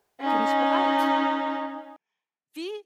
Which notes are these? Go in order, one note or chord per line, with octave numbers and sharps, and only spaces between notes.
C#4 D#4